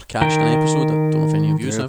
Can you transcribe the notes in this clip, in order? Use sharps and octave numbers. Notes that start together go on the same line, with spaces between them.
D#3 A#4 G5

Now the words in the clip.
catched an episode. I don't know if any of you Yeah.